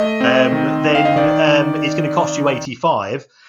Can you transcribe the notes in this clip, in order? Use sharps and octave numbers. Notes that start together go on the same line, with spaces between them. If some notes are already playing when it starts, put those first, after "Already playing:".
Already playing: A3 D#5
C4
D#3
D#3
F5
D#5
D#3 D5
D#3